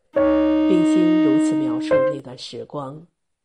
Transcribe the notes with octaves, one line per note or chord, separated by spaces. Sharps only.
D#4 C#5
C5